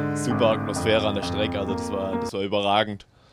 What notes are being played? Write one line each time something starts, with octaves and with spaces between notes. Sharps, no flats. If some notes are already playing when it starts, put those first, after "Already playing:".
Already playing: G#2 D3
G#1
F2
F2
A#3
A#3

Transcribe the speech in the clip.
super Atmosphäre an der Strecke. Also das war, das war überragend